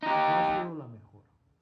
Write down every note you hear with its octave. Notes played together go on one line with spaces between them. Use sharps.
D#4 G4